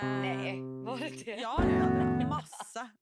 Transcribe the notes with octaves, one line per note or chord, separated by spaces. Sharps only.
C3
F2 A2 D#3 A3 B3 C#4 F#4